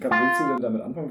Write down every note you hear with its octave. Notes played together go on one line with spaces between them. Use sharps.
F4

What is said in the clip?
Kann, willst du denn damit anfangen?